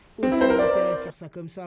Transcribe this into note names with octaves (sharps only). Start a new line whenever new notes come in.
C4
E4
C5
A#4
D5